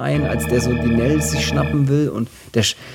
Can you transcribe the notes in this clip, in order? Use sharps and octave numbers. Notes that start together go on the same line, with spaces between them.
D#2 D#3 A3 D5 G#5